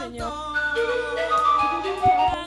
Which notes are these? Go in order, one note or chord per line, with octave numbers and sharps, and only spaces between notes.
F#6
A#4
B4
E5
D#6
D6
G#5
G4
F#5
A#5